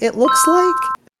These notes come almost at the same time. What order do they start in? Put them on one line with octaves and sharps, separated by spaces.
C6 E6 G6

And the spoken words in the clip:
It looks like